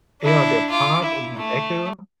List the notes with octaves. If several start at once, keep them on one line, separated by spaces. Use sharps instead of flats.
D4 E4
F4 D6
E4
A3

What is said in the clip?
eher der Park um die Ecke